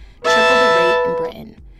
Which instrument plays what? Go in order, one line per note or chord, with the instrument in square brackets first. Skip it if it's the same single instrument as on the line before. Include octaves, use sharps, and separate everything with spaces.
[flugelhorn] B4 [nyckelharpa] E5 A5